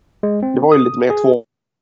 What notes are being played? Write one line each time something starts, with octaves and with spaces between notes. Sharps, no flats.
G#3
C4
D#6
G#4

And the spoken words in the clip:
Det var ju lite mer två